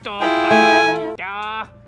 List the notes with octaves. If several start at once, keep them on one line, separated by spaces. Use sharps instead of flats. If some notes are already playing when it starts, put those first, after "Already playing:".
E4 F4 G#4 G5
A3 G#5